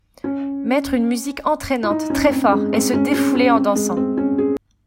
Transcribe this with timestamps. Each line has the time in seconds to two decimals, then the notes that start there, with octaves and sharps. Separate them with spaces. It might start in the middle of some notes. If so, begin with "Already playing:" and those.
0.24 C#4
1.83 E4
1.90 D#4
2.10 C#4
2.31 C4
2.52 G#3
2.73 C4
2.94 C#4
3.14 C#4
3.35 C#4
3.55 C4
3.76 G#3
3.97 C4
4.17 C#4
4.38 G#4